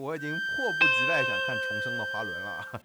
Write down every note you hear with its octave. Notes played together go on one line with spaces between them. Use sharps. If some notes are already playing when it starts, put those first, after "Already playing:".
G6
C5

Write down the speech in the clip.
我已经迫不及待想看重生的花轮了！